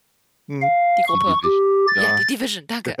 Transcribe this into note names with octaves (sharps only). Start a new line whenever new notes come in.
F5
C#6
G4
A6